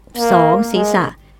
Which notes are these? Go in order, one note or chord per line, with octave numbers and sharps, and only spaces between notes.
A#3
G#3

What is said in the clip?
สองศีรษะ